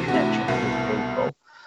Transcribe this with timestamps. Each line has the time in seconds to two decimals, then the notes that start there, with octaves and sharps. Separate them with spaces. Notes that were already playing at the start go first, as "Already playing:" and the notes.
Already playing: D2 C3 E3
0.08 F#4
0.14 E4
0.48 C2 B2